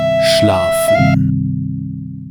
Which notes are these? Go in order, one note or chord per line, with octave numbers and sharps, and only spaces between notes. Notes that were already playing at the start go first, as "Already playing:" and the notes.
Already playing: E5
E5
F5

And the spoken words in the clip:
schlafen.